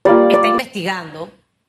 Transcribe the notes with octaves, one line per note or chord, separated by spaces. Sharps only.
G3 A#3 F4 D5
D5